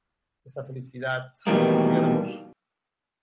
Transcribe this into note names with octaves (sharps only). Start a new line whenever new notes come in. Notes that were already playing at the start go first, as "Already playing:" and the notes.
B2 D#3 E3 G3 A3 A#3